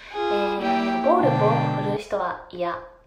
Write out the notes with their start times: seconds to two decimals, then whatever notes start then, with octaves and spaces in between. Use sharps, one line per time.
0.13 F4 G#4
0.60 A#3 E4 G4 G5
1.19 B2 D3 G#3 D4 G5 A5